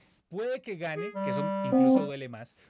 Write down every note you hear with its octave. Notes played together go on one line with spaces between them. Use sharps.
G#4
G3
B3 C4
G3